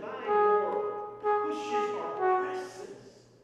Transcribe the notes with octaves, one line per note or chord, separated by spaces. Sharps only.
G#4
G#4
G#4
F#4